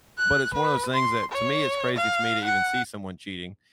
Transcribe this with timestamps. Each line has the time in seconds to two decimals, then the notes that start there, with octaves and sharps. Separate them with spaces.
0.18 F#6
0.54 B4
0.94 C6
1.32 C#5
1.96 F5
2.45 F#5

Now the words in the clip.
but it's one of those things that to me it's crazy to me to even see someone cheating.